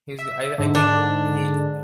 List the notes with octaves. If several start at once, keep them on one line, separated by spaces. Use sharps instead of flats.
E5
G#2 D3
D4